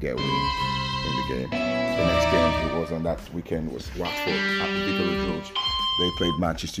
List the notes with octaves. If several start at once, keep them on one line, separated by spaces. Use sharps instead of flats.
C#2 C#3 C5 B5
C2
A#2 F#3 B3 C#4 E4 E5
A1 D#2 D#4 D5
D4
G3
C6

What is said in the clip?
get a win in the game. The next game it was on that weekend was Watford at the Vicarage Road. They played Manchester